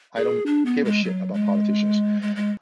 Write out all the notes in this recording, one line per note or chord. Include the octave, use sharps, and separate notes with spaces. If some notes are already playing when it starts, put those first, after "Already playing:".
G#4
D4
B3
G#3
F#3
G#3
G#3
G#3